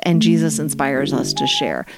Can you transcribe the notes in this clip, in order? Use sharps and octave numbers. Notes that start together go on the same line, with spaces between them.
A3
C#3
G1
G#5